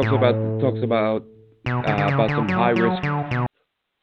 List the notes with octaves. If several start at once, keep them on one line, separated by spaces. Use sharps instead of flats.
A2
B2
D3
D3
C#3
D3
F#3
F#3
D3
B2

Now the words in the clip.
talk about talks about uh, about some high risk,